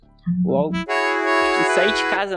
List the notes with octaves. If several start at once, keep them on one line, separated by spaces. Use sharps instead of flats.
E4
E4 F#4 G#4 C#5
C#5
B4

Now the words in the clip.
Uhum. Ou algo, tipo, sair de casa,